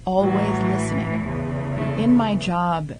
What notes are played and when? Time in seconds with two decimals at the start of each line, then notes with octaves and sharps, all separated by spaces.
0.20 A2 E3 F#3
1.24 E2 C#3 E3
1.77 A3